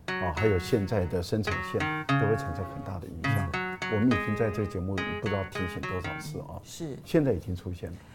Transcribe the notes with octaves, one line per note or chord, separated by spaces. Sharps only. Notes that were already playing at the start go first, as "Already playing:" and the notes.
F#3
F#3
G#3
F#3
D#3
C#3
C#3
F#3
F#3
G#3
G#3
F#3
G#3
F#3
D#3